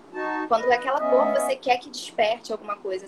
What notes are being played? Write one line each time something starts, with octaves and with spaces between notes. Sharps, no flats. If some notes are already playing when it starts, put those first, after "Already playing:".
D#4 F#4 A5
B4 D#5
B3 C#4 D#5 E5